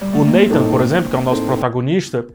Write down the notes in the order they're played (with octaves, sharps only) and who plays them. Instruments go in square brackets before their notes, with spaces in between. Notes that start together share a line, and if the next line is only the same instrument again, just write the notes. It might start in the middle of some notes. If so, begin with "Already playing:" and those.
[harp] G3
A3
A#3
C4
[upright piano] A2 A3 D#4 [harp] D4
[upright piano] A2 A3 D#4 [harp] C4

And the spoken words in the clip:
O Nathan, por exemplo, que é o nosso protagonista,